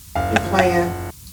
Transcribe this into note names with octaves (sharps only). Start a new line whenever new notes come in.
F#1 F5
F3
F#5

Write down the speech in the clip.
You're playing?